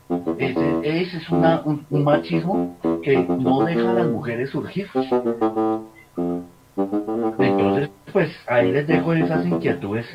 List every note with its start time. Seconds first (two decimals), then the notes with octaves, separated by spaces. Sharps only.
0.10 F2
0.26 E2
0.41 F2
0.56 E2
1.31 F2
1.92 F#2
2.12 E2
2.32 E2
2.54 F2
2.84 E2
3.14 F2
3.29 F2
3.45 F2
3.59 A2
3.75 A#2
4.95 C3
5.11 B2
5.25 A#2
5.41 A2
5.56 A2
6.17 F2
6.78 G2
6.92 G#2
7.07 A2
7.15 A#2
7.23 A2
7.39 G2
8.59 F#2
8.90 F2
9.20 F2
9.35 F2
9.51 E2
9.66 F2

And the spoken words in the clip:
ese, ese es una, un machismo que no deja a las mujeres surgir. Entonces, pues ahí les dejo esas inquietudes.